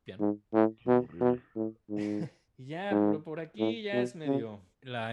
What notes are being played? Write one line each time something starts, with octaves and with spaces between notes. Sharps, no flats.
G#2
A2
B2
B2
A2
G#2
G#2
A2
B2
C#3